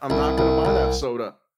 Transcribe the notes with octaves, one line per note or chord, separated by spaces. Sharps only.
C2
C2
C2